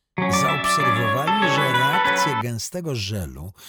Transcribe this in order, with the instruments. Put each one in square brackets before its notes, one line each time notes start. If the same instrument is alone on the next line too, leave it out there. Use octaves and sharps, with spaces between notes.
[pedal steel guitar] F#3 C#4
D5
E5
D5
C#3 F#3 C#4 D5
C#5
A4
E3 G3 C#4 C#5
B4
B4
A4
F#3 C#4 B4
A4